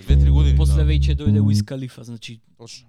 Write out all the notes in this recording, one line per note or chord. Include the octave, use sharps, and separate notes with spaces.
C#2
G#2